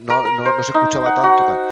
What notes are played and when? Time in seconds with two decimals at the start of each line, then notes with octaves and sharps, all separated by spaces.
0.10 A#4
0.25 A#4
0.46 C5
0.74 D#4
1.06 F#5
1.24 F#4